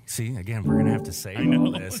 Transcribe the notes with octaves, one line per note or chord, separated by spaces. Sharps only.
D3 A3 C#4 G4
E3 B3 D4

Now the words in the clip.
See, again, we're going to have to say all this.